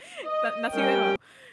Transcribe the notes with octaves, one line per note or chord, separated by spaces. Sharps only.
D#5
G3 C#4 A#4 G5